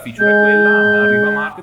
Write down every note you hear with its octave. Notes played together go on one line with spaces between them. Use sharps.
G#3 G6